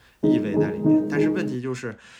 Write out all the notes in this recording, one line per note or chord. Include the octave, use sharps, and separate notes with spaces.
D#3 G#3 D#4
D#3 G#3 D#4
D#3 G#3 D#4
D#3 G#3 D#4